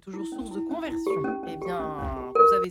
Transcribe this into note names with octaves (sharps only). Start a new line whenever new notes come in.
E4
C#4
E4
C#4
E4
G4
C#4
C#4
G4
C#4
C#4
G4
A#4